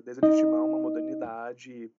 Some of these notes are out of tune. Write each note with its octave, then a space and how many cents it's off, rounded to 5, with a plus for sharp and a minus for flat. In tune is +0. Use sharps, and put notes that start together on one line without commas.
D#4 +25 D#5 -15